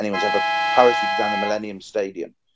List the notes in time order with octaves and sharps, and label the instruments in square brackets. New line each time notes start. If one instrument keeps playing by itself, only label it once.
[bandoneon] E5 G#5 C6